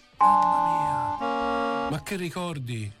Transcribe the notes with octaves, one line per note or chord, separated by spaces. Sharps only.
D4 G#5 C6
A#3 C#4